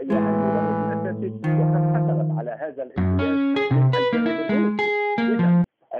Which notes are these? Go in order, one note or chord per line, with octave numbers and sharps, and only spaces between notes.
A2 E3 G#3
D#3 F3
F#2
C#4
G#4
C3
B4
A#3
E4
G#3
G#4
A#3
F3